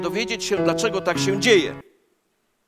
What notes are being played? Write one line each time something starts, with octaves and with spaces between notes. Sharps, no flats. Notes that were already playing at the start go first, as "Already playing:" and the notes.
Already playing: F#3
E3
C#3